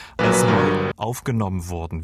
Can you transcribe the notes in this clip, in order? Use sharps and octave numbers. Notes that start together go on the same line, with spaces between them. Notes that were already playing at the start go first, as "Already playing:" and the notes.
A#1 A#2 F#3 B4
B4
G1 G2 F#3 A#4